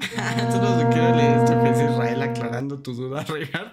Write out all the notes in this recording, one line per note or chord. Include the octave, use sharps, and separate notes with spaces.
B2 A#3